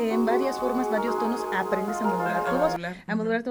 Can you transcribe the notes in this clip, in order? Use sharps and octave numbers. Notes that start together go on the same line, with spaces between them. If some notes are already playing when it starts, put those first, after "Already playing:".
Already playing: C4 D#4
G#3 F#4
G#3
F#4
G#3
G#3 F#4
F#4
G#3 G#4
D#4
A#4
G#3
G#4
D#4
G#3
G#3
G#3
F4
G#3 A#4
F4
C5
F4
C#5
F4